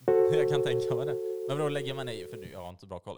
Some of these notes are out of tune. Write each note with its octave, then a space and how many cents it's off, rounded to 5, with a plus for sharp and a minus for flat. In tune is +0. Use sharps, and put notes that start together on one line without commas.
F#4 +0 A4 +5 C5 +25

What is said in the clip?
Jag kan tänka mig det. Men vadå lägger man i? För jag har inte bra koll.